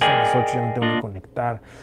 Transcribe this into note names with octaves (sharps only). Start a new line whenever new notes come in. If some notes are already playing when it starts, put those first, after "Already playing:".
G#4 A#4 D5 D#5 G5 G#5
A#3 D4 F4 D#5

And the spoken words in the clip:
son las 8, ya me tengo que conectar,